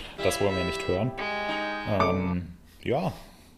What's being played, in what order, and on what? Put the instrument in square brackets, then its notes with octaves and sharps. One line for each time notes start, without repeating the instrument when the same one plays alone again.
[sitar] G3 E4 [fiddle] E5 F5
[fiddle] E5
G#3
[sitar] D#4
[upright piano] F1 D6 C#7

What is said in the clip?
das wollen wir nicht hören. Ähm, ja,